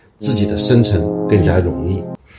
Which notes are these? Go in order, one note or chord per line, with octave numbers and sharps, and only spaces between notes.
G#2 G#3
C3
F3
C4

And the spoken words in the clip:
自己的生存更加容易。